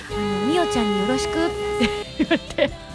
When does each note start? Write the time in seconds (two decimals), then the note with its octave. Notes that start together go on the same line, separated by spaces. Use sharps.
0.10 G#4
1.56 G#4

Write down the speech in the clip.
「あのみおちゃんによろしく」って言われて